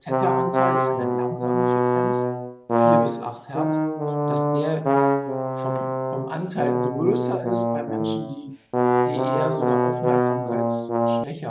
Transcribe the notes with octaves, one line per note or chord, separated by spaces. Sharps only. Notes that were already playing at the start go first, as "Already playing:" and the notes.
C3
C3
B2
B2
A#2
D#3
D3
C#3
C3
B2
B2
A#2
A2
B2
C3
B2
B2
A#2
A#2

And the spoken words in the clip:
Theta-Anteil, das ist eine langsame Frequenz, 4 bis 8 Hertz, dass der vom, vom Anteil größer ist bei Menschen, die, die eher so eine Aufmerksamkeitsschwäche